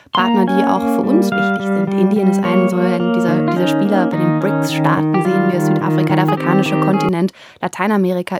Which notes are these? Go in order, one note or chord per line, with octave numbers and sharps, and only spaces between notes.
C6
A#3 A#5
C#4 G#5
A#3
G3
G3 F5
G3
G3
G3
A#3 C#5
A#3
A#3
D#3
F4
C#4 D#4
A#3
D#3 D#4
C#4
D#3
D#3
G4
G3 F4
D#3
D#3
D#3
G#4
C4 G4
D#3 G4
C#4 G#4